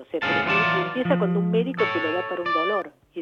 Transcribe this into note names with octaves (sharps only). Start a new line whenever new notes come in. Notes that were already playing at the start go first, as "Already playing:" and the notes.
D2 G#2 C#4 G#4 F5 A5
E3 F#3 F4 D5 A5
F3
A4 C#5
D5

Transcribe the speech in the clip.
O sea, pero y empieza cuando un médico te lo da para un dolor y